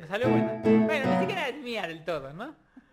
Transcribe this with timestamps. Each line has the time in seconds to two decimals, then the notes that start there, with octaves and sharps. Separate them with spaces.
0.23 B2 A3 E4 A4
0.63 B2 A3 E4 A4
1.04 C#3 F#3 B3